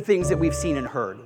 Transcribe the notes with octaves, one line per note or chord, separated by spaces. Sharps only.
D2 C#3 D5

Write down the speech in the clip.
things that we've seen and heard.